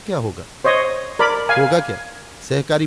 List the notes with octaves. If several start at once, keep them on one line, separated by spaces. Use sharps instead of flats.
C5 C#5 D#5
A#4 D5 B5
F5 G#5